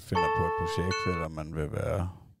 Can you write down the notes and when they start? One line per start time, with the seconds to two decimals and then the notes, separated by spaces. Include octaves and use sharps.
0.15 A4 C#6 A6 E7
0.91 C#6 F#6 C#7 E7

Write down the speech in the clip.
finder på et projekt, eller man vil være